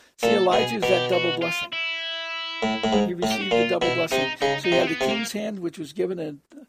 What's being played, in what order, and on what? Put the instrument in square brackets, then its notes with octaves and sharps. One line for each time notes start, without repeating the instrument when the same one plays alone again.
[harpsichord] A#2 [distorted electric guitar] A4
[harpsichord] B2 [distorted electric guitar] G#4
[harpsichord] B2 [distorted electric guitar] G4
[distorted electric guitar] F#4
F4
E4
[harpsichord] A2
A2
G#2
A2
[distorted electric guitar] G4
F#4
[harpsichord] A#2 [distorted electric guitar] F4
[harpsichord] B2 [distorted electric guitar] E4
[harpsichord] C3 [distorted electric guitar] D#4
[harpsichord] C#3 [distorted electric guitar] D#4
[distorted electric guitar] D#4
[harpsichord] C3
[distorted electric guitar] C4
B3
[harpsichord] C3
[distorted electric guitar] A#3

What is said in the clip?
See, Elijah is that double blessing. He received a double blessing. So you have the king's hand, which was given a,